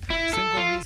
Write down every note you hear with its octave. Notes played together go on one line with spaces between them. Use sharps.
E4
A4
F4